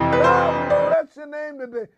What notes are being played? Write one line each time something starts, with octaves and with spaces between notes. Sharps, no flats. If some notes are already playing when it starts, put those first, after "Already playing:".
Already playing: F2 C3 E3
B4
C5
D5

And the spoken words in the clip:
God, we bless your name today.